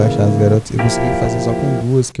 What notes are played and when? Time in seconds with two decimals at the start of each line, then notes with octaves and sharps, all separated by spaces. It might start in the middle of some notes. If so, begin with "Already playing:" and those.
Already playing: C#3 E3 A#3
0.79 F3 A#3 E4 G4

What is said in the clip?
achar as garotas. Eu consegui fazer só com duas que